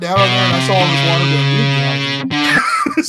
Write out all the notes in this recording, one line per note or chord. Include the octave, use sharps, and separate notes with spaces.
B2
C3
D3
C#3
D3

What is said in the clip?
down on there and I saw all this water, be like, we need to get out of here. this